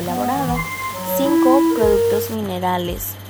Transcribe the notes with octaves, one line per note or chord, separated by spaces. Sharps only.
B3
E3
C6
F#3
E4
A#4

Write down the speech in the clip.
elaborado. 5. Productos minerales.